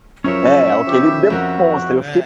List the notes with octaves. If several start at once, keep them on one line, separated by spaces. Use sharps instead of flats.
F#2 F3 C#4 A#4 C#5 E5
B2 F3 E4 G4
F2 F#4 A#4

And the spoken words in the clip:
É, é o que ele demonstra. Eu fiquei É.